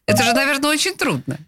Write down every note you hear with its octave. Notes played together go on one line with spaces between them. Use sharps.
A2 G3 A#3 D#5
G5
F5
D#5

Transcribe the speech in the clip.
Это же, наверное, очень трудно.